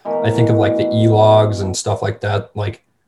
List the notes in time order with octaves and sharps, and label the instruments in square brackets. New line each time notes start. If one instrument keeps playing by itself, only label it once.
[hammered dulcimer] B2 E3 A3 A#4